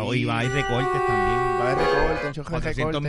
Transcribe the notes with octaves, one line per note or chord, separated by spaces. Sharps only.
G4 F#6
F#4 G4
B3 F4 G#4 C5 C#5
G#5
B4 C5 D5